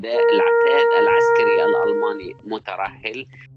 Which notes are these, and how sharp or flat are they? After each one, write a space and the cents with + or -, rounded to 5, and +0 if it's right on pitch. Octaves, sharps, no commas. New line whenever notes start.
A#4 +5